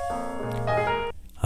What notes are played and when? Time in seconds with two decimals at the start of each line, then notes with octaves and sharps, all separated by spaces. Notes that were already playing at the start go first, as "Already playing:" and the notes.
Already playing: C#5 F5
0.10 F2 F3 A#3
0.39 A#2 G#3
0.67 D#2 D#3 G#3 D#5 G#5
0.77 G#4
0.87 A#4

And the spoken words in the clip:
う。